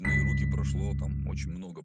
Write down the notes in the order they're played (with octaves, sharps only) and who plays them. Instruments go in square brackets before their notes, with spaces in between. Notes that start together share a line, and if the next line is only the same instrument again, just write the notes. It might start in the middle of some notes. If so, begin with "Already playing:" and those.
[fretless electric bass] C#2 G2 [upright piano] B6